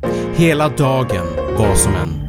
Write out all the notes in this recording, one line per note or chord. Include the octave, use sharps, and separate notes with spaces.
A#1 A#2 F3 G#3 C5
C#5
C5
C5
F#4
G#4
G#1 F#2 F3 G#3 A#4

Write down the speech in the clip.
Hela dagen var som en